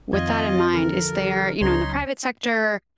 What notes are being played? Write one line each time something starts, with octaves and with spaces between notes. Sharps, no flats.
F2 D#3 C4 F4 D#5 G#6
D3 F3 A4 A#4
G4
C#2 C4 D4 D#4 G#4 B4 C#5 C6
F#3 A#5 B5